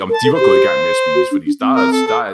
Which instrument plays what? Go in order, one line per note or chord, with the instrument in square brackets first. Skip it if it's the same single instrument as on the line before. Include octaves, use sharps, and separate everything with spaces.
[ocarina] A#4
[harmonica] A5
[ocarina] A4
[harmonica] C5
[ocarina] G4
F#4
D4
D4
C4
[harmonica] A#4
A4
A4